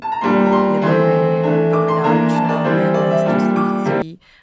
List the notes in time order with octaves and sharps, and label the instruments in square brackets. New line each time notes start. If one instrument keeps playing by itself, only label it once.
[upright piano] A5
A#5
A#2 G3 D4 C6
A#5
C6
E3 A3 C4 C6
E3 A3 D4
D6
C6
E3 A#3 D4 A#5
A5
D5
E3 G3 C4 C5
D5
E5
A#2 G3 D4
D6
C3 G3 A#3